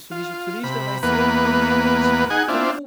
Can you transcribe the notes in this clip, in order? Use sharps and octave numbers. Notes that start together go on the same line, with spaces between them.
F4
C3 B5
E2 A#3 B3 B4
D#4 G#4 F#5 G#5
C4 D4 E4 F4